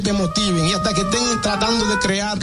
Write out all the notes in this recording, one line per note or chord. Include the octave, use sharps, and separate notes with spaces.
D5
D5
D#5
D#5
D5
A4
G#4
G4
A4
A#4
B4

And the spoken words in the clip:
te motiven y hasta que estén tratando de crear